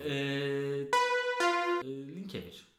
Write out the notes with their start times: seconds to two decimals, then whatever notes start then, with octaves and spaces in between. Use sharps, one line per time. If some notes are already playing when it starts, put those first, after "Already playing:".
0.93 B4
1.40 F4